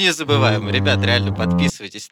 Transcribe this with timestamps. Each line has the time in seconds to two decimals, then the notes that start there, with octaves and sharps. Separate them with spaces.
0.27 A2
0.64 G2
1.35 F2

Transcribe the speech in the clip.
не забываем. Ребят, реально подписывайтесь